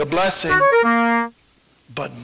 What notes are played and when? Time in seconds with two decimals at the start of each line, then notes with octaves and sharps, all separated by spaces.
0.49 F#4
0.60 C#5
0.72 A#4
0.84 A#3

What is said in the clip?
a blessing, but